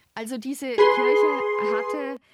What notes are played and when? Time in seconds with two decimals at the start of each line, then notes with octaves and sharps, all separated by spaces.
0.78 G#4 B4 C6